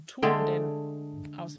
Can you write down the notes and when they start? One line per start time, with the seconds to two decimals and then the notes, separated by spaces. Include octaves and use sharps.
0.22 D3 G#3 A3 G5